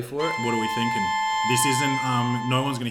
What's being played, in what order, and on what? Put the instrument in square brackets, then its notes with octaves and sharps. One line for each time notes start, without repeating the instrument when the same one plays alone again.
[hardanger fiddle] A5 C6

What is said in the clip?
for it. What are we thinking? This isn't. Um, no one's going